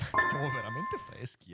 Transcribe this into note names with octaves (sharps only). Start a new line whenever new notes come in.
C6 A6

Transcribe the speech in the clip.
stiamo veramente freschi.